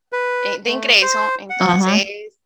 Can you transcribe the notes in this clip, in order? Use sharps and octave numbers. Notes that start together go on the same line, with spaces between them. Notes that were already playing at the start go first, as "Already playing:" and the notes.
B4
A3
C5
F#5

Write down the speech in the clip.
de, ingreso, entonces,